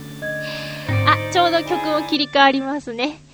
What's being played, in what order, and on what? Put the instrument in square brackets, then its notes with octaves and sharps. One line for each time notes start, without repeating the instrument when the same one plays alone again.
[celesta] D#5 G#6
[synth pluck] G#2 C4 [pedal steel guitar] D#4 D5 [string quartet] C5
[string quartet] E4 G#4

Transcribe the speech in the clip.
あ、ちょうど曲も切り替わりますね。